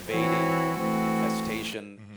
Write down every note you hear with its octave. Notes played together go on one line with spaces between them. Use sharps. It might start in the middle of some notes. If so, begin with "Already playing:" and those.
E3 C4 F#4 C#5
E3 A3 C4 F#4